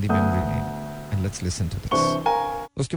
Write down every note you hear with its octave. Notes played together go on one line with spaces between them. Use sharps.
D2 A3 B3 F#5 D#6 G6
C2 E3 D4 C5 C#6 G7
A#4 F5 G#5 A#5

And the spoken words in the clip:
the memory lane and let's listen to this उसके